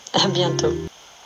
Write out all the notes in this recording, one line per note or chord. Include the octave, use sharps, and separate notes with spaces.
C#3 D#4 F4
F4 G4
E2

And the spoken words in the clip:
À bientôt.